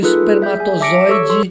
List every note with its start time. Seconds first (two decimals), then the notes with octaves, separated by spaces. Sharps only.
0.02 D#4 F4 G#4 A4 B4
0.41 G#4 E5 G6
0.60 G#5
0.81 E5 A5 D6 A#6 C#7 D7
1.09 A4 C#5 C#6 E6
1.30 A4 C6